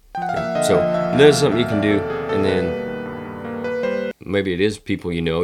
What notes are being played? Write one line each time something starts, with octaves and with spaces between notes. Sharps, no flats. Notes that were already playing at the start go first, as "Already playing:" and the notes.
G5
F3 F#5
F5
A#3 E5
D3 D#5
F3 D#5
D#2 E5
D#2 F5
B2 F5
B2 E5
C4 D5
B2 A4
C4 G#4
B2 A4
G3 B4
A#3
D#3
G2
G2
A#3
A#3 B4
G3 C5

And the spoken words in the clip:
Yeah. So that's something you can do, and then maybe it is people you know.